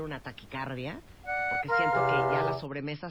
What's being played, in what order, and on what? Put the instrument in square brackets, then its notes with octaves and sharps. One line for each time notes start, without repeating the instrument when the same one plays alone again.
[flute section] D5 F#5
[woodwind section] A#4 [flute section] F5 C6 F6
[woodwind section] E2 C3